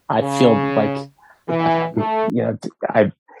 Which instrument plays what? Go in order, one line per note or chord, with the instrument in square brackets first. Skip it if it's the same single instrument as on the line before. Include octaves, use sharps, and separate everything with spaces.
[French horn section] C#3
E3
A3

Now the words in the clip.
I feel like, um, you know, I